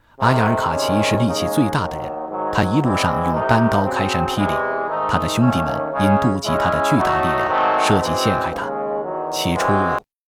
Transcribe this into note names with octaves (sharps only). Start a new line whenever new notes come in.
C3 D#3 A3
C3 D#3 G#3 C#4
D#2 C#3 G#3 D#4
D#2 D#3 F#3
G#2 D#3 F#3
E2 C#3 E3 G#3 C4
C2 C3 D#3 A3 D#4
C#3 F#3 C4
E2 C3 E3 G#3
G#2 D#3 A3 D#4
D#2 D#3 A3 C#4
C#3 G#3 C#4
C#3 G#3 C#4 E4
A2 F#3 A3 D#4 F#4
G#2 D#3 F#3 A3 C4
F#2 E3 G#3 C4
D#2 C#3 G#3
E2 D#3 F#3
F#2 E3 G#3 C4 F#4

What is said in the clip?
阿亚尔卡奇是力气最大的人。他一路上用单刀开山劈岭，他的兄弟们因妒忌他的巨大力量，设计陷害他。起初，